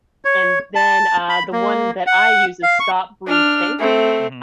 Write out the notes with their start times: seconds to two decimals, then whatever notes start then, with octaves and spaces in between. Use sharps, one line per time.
0.25 C#5
0.76 A5
1.29 B5
1.53 A#3
2.07 F#5
2.63 F5
2.80 C#6
3.26 D4 F6
3.79 A3 C4